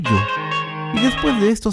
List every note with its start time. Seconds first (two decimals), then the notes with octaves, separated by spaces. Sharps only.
0.05 G#3 C5
0.17 C#5
0.28 C5
0.37 D#3
0.51 C#5
0.66 D#3
0.96 C#4 E5
1.07 D#5
1.17 C#5
1.27 G#3 D#5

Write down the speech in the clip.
yo, y después de esto